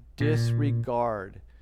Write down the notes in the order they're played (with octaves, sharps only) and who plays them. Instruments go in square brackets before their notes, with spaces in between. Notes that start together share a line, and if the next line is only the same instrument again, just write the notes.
[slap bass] A#2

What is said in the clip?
disregard